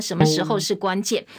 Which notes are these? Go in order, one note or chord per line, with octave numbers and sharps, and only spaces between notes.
D#3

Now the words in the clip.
什么时候是关键？